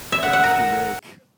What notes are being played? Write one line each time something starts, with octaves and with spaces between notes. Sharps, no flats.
E5
F#5
F#5
A#4